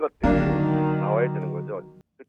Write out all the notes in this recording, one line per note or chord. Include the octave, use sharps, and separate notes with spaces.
D3 D#3 F#3 A#3 B3 D4